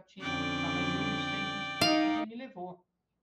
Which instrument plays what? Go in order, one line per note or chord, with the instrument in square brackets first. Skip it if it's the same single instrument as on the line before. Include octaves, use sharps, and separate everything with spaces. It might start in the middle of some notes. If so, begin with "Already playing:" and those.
[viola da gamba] F2 D3 C#4 [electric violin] D5 G5
[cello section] D#4 [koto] F5